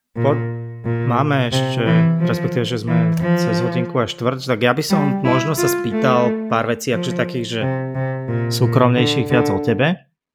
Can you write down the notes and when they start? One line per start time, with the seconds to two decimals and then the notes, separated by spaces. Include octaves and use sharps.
0.16 A#2
0.84 A#2
1.52 C3
1.86 E3
2.20 F3
2.87 E3
3.21 F3
4.90 G3
5.24 E4
5.58 F4
5.91 A3
6.93 F3
7.61 C3
7.95 C3
8.28 A#2
8.62 A#2
8.96 D3
9.30 D3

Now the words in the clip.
po, Máme ešte, respektíve, že sme cez hodinku a štvrť, tak ja by som možno sa spýtal pár vecí, akože takých, že súkromnejších viac o tebe.